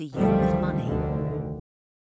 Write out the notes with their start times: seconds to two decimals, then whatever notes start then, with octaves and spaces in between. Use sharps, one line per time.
0.16 F#1 D2 D#3 F3 G3 A3
0.83 F1 D2 D3 D#3